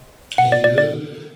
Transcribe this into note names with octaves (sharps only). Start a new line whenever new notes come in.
F#5
D5
D5
D5